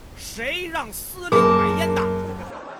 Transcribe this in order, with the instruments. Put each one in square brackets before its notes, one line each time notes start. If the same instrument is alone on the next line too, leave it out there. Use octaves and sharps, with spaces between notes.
[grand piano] F#2 A#3 [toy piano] G#4 [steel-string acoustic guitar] A#4 A5